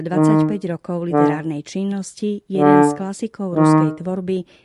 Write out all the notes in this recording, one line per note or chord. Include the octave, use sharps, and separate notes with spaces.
D#3
D3
D3
D#3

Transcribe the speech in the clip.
25 rokov literárnej činnosti jeden z klasikov ruskej tvorby